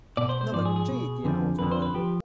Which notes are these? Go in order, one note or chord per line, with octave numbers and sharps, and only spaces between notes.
B2 D5
C5
C5
G#2 F3 D5
G#4
G#4
B2
F2 D3 F3
F2 D3 F3 B4
C5
B4
F3 G4